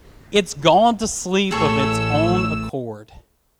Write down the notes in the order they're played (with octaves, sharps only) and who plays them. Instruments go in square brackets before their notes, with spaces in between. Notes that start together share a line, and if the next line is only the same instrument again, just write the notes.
[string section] A1 A3 E6 [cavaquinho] G#4 A4 C#5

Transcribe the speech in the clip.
it's gone to sleep of its own accord.